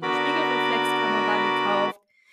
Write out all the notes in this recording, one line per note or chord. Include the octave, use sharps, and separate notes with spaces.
D3 B3 F#4 A#4 B5 D6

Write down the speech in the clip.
eine Spiegelreflexkamera gekauft